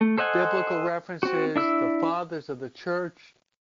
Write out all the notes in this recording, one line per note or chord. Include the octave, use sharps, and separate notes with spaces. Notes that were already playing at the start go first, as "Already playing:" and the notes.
A3
A4 C5 D#5 F#5 G#5
C4 F#4
D4 E4 E6